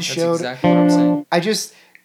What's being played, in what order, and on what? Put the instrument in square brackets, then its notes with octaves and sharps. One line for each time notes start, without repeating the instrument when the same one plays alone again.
[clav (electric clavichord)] F3 [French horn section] D4